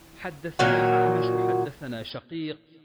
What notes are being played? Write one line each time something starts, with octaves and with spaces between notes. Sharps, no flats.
A#2 D#3 F#3 F#4